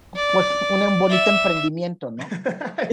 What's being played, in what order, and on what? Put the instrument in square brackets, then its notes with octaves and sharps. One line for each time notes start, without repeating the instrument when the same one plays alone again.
[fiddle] D5
E5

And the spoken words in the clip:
pues, un, un bonito emprendimiento, ¿no?